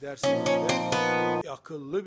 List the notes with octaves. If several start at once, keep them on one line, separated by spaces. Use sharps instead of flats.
A#2 F3 A#3 C#4 D#4
C#4
C4
B3